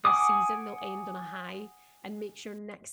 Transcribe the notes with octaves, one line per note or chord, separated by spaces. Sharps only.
F#5 G#5 D6 D#6